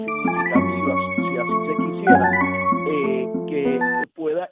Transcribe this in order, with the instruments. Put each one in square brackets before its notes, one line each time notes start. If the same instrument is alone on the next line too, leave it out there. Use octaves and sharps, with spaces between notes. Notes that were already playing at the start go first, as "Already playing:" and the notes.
Already playing: [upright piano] A3
[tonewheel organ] D6
[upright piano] F3 [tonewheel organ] G#5
[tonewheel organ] A5
B5
[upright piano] F#2 [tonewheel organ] C#6
[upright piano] C#4
F3
A3
F3
[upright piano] F#2 [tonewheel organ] F#5
[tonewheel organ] G#5
A5
B5
[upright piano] C#4 [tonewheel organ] C#6
[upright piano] F3
A3
F3
B3
[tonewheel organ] A5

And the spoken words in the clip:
significativas, si así se quisiera, eh, que pueda